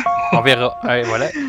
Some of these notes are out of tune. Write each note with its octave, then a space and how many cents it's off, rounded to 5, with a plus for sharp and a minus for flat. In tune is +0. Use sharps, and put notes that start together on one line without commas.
F5 +0 C#6 +0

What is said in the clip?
On verra. Ouais, voilà.